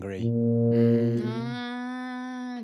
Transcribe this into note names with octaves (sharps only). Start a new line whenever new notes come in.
A#2